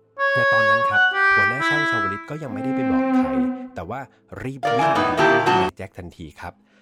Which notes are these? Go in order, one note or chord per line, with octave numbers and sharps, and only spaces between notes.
C#5
F#5
G4
E4
C4
A#4 D5 F5
A#2 E3 E4 G#5
A2 B3 D#4
A#2 D#3 A#3 E4 G4 A5
G#2 F#3 C#4 F#4 A5